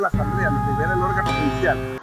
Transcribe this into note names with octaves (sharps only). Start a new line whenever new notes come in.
A1 B2 G3 G#4
C3 G4 G5